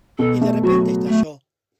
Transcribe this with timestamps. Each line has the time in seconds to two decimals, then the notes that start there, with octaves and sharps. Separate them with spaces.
0.19 B2 A4
0.41 A3
0.63 F#3 F#4
1.07 A3